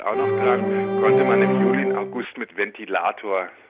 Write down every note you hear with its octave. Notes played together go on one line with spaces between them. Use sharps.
A2 G3 G4
G4
C3 G3